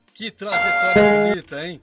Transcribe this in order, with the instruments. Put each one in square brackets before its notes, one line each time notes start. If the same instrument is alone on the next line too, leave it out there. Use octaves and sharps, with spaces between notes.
[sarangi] F5
[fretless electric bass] G#3